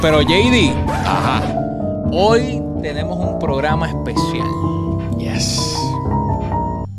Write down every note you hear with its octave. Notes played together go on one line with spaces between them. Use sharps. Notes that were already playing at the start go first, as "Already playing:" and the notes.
Already playing: F1 C#6
C6
E2
A#5
F1
C6
D3 A#5
D3 A5
D3 G5
F5
A1 F#5
E5
D3 F5
G2 D#5
D#2
D3
D3
A#1
A#1 D#5
A#1 E5
D2 A#5
D2 B5
D3
E3 B5
F#1 C6
E3 C6
C2
A#2
C2
D#3 B5
A#5
C3
B5
C#2
A#5
A#1 A5
A#1 A#5